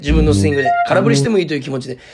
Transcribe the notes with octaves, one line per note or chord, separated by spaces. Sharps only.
A#1
G2
A#6
F5
B2
C#3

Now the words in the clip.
自分のスイングで。空振りしてもいいという気持ちで。